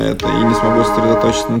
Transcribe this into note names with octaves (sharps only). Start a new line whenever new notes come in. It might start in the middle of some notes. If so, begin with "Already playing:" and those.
G#3 D#4 G#4